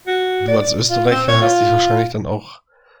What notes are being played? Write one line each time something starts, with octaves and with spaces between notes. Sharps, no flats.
F#4
D5
F4
C4
C#5
F4